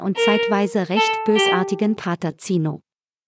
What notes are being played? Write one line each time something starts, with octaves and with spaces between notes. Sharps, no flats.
A#4
A4
G4